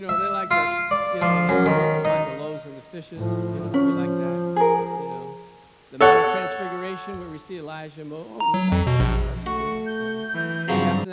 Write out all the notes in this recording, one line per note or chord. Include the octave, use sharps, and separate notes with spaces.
E5
F4
D5
F3
F#2
D#3
D#4
A2 F3
F3 C#4
G#4 A#4
A4 C#5 F#5
A#5
F#3
F2
B2
A#1
A3 F#4 C#6
G6
E3
G2 C#3 F3 F#3 C4 A#5